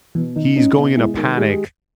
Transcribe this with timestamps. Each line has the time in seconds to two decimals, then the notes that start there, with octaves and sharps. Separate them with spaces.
0.15 B2 E3
0.36 D#3 D#4
0.56 C#4 D#4
0.76 B2
0.97 G#3 E4
1.17 D#3
1.37 G#3 G4